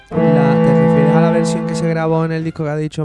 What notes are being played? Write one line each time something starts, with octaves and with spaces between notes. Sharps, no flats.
E3 A3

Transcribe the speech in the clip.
La, ¿Te refieres a la versión que se grabó en el disco que ha dicho